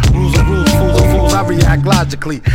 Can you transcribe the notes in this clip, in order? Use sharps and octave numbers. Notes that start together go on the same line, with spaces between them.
A#5 F6
D4
F#4 A#4 E5
C#3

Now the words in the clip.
Rules are rules, fools are fools, I react logically.